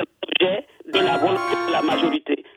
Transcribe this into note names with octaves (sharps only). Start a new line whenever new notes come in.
D4 E4 F#4 A#4 F5 F6 F7
A#2 G5 E6
F4 C#6
A4 A#4 G5 C#7
A#3 C#4 A4 C5 D#5 E5